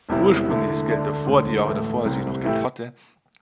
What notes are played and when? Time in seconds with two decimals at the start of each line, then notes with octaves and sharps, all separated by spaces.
0.09 E1 E2 C3 G3 E4
0.49 D3 A3 E4
0.88 D2 D3 A3 D4
1.26 E1 D2 D3
1.65 A1 A2 E3 A3
2.05 C2 C3 G3
2.43 A2 E3 A3 E4 G4